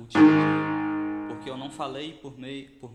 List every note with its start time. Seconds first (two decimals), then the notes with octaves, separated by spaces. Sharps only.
0.15 G#2 D#3